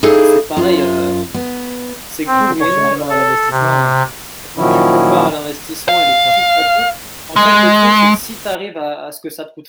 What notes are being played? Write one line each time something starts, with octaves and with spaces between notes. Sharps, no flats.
D#4 E4 G#4 A4 F5
F#2 F4
B3
C4
C#5
A4
C3
A#2 D#3 F3 F#3 C#4 E4
F5
G#3